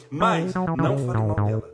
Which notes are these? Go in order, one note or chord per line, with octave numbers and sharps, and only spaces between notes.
F#3
E3
F#3
F#3
E3
E3
B2
C#3
B2
A2
G#2
G#2
A2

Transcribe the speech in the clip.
Mas não fale mal dela.